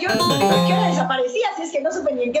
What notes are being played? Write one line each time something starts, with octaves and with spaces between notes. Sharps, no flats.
A3
F4
C#4
G3
F3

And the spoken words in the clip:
Yo no supe a qué hora desaparecía, así es que no supe ni en qué